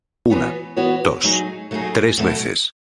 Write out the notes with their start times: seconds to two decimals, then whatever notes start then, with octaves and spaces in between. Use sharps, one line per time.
0.30 E3 B3 F#4 C#5
0.76 E3 B3 F#4 C#5
1.24 F#3 A3 D#4 G#4
1.71 F#3 A3 D#4 G#4
2.18 B2 F#3 A3 E4 A4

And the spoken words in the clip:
Una. Dos. Tres veces.